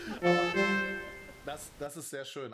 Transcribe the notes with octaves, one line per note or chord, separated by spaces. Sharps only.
F3 A4
G3 C5